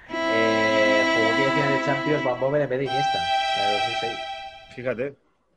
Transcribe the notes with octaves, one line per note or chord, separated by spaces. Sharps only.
C4 E4
E5 G5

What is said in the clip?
Eh, jugó aquella final de Champions Van Bommel en vez de Iniesta, la de 2006. Fíjate.